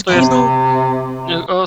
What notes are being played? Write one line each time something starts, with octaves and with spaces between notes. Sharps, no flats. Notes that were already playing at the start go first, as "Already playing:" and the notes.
C3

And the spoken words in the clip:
to jest... zginął! O,